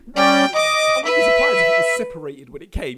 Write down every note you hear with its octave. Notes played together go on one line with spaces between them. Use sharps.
G3 C#4 D5 G5
D#5 D6
B4 E5